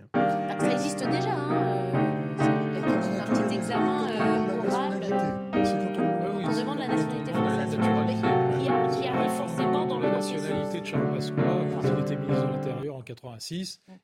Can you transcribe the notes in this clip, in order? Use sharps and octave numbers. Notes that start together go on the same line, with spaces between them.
D#3 G3 A#3 D4
D#3 G3 A#3 D4
C3 F#3 A#3 D#4 G4
C3 F#3 A#3 D#4 G4
D3 A3 D#4 G4
D3 A3 D#4 G4
A#2 A3 C4 D#4
A#2 A3 C4 D#4
D#3 A3 D#4 F#4 A4
D#3 A3 D#4 F#4 A4
G3 C4 G4
G3 C4 G4
G3 A#3 D#4
G3 A#3 D#4
D#3 A3 D#4 A4
D#3 A3 D#4 A4
A2 F#3 C4 F#4 A4
A2 F#3 C4 F#4 A4
C3 F#3 A#3 F#4 A4
C3 F#3 A#3 F#4 A4
F#3 A3 C4 F#4 A4
F#3 A3 C4 F#4 A4
G3 D4 A4
G3 D4 A4
D3 F#3 A3
D3 F#3 A3
D3 G3 C4
D3 G3 C4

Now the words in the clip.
Hein. Bah, ça existe déjà. Hein, euh, pour, la un petit examen quand on demande la euh, nationalité. C'est quand on demande, oui, quand on demande la nationalité quand on demande la naturaliser. Qui, la réforme du code de la nationalité de Charles Pasqua, quand il était ministre de l'Intérieur en 86, mm.